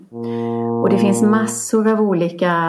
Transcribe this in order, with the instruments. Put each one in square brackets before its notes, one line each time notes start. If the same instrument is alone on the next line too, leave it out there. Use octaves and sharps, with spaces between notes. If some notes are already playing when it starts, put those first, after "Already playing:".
[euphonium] A#2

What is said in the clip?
Och det finns massor av olika